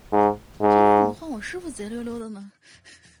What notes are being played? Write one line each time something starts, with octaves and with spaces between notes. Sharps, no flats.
G#2
G#2